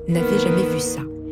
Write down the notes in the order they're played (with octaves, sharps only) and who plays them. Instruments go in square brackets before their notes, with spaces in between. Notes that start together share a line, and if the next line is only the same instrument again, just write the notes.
[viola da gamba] D#3 A#3 [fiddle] B3 [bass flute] A#4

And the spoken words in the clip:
n'avait jamais vu ça.